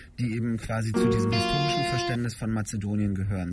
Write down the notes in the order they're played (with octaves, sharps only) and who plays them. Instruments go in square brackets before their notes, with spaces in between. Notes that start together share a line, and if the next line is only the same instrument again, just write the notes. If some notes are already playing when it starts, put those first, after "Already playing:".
[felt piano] F#3 A#3
[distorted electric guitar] F4